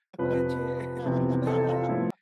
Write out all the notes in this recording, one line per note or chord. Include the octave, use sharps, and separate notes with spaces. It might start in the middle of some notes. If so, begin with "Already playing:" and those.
F2 C3 F3 B4
F2 C3 E3 B3
A4
F4
A2 F3 B3 E4